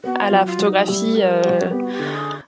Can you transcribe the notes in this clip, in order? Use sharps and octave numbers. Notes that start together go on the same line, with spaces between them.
B3 F#4
F4
F#3
F4
F#3
D#4
G3 E4
G3 A#4
G3 F#4
G4
F#4
B3 G4
F#4
G4
D3
G#4